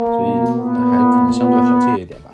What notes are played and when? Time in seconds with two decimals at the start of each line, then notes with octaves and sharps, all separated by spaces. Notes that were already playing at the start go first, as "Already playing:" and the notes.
Already playing: A#3
0.19 B2
0.59 A#2 B3
1.00 A#2
1.40 A#2 B3